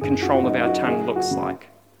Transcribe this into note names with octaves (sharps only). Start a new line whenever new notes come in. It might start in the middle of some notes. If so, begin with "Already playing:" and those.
F#1 G#4
F#4
F#4
F#2 D#4
F#4
C#3 G#4
F#4
C#3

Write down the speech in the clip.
control of our tongue looks like.